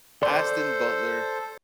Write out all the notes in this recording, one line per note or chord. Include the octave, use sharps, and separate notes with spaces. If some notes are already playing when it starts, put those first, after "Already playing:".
A4 C5 D5 C6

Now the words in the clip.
Austin Butler